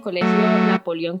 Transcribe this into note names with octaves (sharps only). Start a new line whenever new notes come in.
F#3 A3